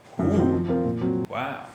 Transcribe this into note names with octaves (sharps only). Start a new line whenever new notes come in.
F#2
D#3 F#3 C4
F3
C4 F4 A#4
A#2
F#3 C4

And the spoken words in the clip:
"Ooh, Wow.